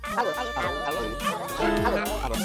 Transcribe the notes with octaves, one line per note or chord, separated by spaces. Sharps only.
D5
G#3 E4 F4 A4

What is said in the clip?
Alô. Alô. Alô. Alô. Alô. Alô. Alô.